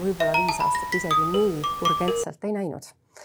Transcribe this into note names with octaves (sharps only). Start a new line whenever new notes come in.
E5
A#5
A5
B5
A#6
B6
D#6
B4
D6
D6
A#4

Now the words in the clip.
võib-olla viis aastat isegi nii urgentselt ei näinud.